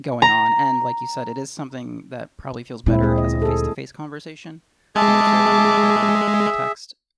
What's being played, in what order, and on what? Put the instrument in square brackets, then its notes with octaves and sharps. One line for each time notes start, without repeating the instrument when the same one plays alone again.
[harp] A#5
[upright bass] D2 A#2 [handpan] G#3 C4 E4
[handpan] C4 G#4
D#5
G#4 A4
[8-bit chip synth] G#3 [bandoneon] G#4 E5 [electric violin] A5 D6